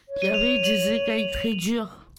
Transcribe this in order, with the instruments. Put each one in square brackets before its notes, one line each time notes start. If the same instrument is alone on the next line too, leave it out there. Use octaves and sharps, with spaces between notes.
[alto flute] C#5
[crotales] D#7
F7
F#7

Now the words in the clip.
il y avait des écailles très dures.